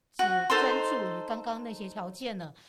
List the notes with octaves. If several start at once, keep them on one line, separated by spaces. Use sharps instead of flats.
F#4
D#4 A4 C5 C6